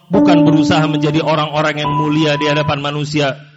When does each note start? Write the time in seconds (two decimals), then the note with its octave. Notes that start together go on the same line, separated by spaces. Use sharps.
0.13 D4
1.84 B5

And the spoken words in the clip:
Bukan berusaha menjadi orang-orang yang mulia di hadapan manusia.